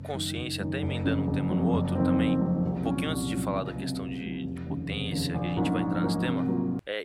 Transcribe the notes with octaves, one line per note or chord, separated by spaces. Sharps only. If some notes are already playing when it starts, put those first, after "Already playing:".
Already playing: F#1
F#2 D#3
F#1
F#2 D#3
F#1
F2 C#3 F#3
F#1
F2 C#3 F#3
F#1
F2 D#3 F#3 C4
F#1
F2 D#3 F#3 C4
C2
A#2 F#3 C#4
C2
A#2 F#3 C#4
C#2
C3 F#3
C#2
C3 F#3
F1
D#2 C#3
F1
D#2 C#3
A#1
G#2 F#3 A#3 C#4
A#1
G#2 F#3 A#3 C#4
C3
F#3 A#3 F4